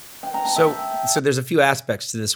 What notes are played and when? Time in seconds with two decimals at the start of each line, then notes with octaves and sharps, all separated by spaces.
0.23 G5
0.34 A#5
0.45 A5
0.56 E5
0.67 G5